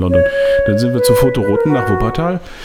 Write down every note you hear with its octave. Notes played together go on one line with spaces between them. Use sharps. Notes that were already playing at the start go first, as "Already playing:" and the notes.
C#5
B4
B4
A#4
F#4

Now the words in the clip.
London. Dann sind wir zu Fotoroten nach Wuppertal